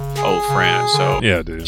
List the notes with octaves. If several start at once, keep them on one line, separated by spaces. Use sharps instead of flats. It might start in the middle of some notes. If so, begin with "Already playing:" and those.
Already playing: C#3
G#4
C#3
B2
D3
C#3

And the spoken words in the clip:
old friend. So Yeah, dude.